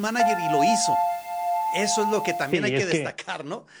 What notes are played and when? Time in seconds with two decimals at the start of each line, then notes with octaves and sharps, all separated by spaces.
0.19 F5 A5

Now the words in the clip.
manager y lo hizo. Eso es lo que también hay que destacar, ¿no?